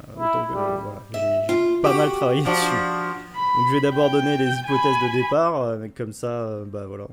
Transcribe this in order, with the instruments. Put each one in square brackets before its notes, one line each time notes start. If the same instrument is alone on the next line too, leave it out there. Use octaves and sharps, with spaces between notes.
[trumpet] E4
G3
[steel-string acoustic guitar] E5
F4
[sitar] F#4 G4
F3 D4 F#4
[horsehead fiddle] B5
G5
G#5 B5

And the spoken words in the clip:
autant que voilà, j'ai pas mal travaillé dessus. Donc je vais d'abord donner les hypothèses de départ, euh, comme ça, euh, bah voilà,